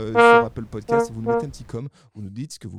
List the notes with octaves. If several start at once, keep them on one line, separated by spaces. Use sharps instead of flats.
A#3
A#3
A#3